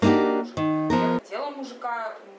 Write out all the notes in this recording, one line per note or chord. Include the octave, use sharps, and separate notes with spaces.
A#3 D4 D#4 F#4 G4
D#3
F3 B3 A#4